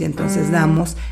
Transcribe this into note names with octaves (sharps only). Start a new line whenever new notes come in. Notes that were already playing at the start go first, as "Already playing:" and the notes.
G3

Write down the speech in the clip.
y entonces damos.